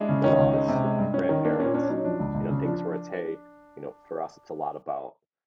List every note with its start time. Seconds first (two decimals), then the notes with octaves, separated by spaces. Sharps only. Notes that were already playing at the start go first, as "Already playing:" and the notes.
Already playing: G#3 D4 E4
0.09 C#3
0.24 D#3 C#4 D#4
0.38 C#2
0.53 G#3
0.68 C3
0.84 G#3
0.99 G2
1.14 C#4
1.29 D#3
1.45 A#3 D4
1.60 A#2 C#4
1.74 C#4 D4
1.89 F#3 C#4 D#4
2.05 F3 D4
2.19 C#2
2.34 C#2
2.50 C#3
2.64 F3 D4